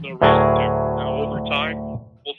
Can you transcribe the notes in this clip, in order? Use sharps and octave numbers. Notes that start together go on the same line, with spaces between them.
D2 A2 F#3 G#4 A#4 A5